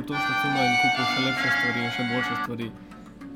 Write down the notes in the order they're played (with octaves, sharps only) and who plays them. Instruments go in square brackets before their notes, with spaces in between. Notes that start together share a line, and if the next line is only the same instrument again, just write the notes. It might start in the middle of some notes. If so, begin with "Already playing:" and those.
[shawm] D4 [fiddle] G5
[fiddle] F#5
[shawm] D4 [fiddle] F5
[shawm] C#4 [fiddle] F5
[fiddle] F#5
[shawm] C#4
D4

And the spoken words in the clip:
v to štacuno in kupil še lepše stvari in še boljše stvari.